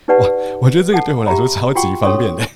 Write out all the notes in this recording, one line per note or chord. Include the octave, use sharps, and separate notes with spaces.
D#4 G4 B4 D5 F#5 A5
A4 F#5 A5
G4 E5 A#5 B5
F4 F#4 F#5 G5 C6 C#6
C#4 A4 C#5 C6 C#6 D#6